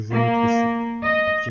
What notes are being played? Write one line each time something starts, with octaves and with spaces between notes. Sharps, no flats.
A#3
D#5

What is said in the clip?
vois notre feu, qui